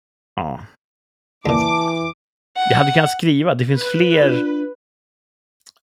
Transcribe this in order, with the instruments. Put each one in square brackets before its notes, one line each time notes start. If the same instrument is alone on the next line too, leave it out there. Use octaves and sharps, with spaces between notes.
[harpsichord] C#2 A#2 [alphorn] E3 [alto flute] A5 [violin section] D6
[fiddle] F#5
[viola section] B4
[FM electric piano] D4 F4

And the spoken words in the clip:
Ja. Jag hade kunnat skriva, det finns fler